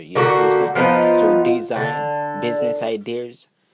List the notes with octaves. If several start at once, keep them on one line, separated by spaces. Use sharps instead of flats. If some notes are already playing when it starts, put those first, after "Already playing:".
D3 A#3 F#4 G4
F3 B3 D#4 F4
D3